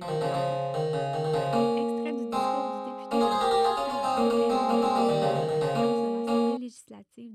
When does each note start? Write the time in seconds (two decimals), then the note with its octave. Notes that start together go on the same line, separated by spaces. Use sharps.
0.02 F3
0.08 D#3
0.21 C#3 F3
0.34 C#3 F3
0.74 D#3
0.93 C#3
1.13 D#3
1.25 D#3
1.34 C#3 F3
1.53 A#3 C#4
2.32 G#3 C4
3.11 A#3 C#4
3.21 F4 G#4
3.31 G#4 C5
3.41 G4 A#4
3.51 G4 A#4
3.64 F4 G#4
3.77 C#4 F4
3.90 C#4 F4
4.03 C4 D#4
4.17 A#3 C#4
4.30 A#3 C#4
4.50 G#3 C4
4.69 A#3 C#4
4.82 G#3 C4
4.95 G3 A#3
5.09 D#3 G3
5.22 C#3 F3
5.35 D#3
5.49 D#3
5.61 C#3 F3
5.75 A#3 C#4
6.27 A#3 C#4